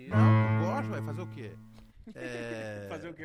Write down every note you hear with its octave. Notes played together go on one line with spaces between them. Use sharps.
A2